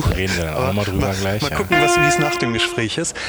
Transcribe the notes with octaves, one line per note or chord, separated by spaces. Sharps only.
F4